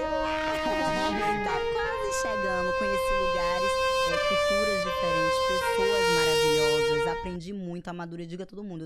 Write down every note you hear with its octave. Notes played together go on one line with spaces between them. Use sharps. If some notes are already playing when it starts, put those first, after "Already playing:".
Already playing: D#4
G#4
A#4
C5
D5
C5
A#4